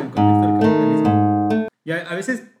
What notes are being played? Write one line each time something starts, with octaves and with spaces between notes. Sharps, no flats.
G#2
D#3 A3
G#2
A3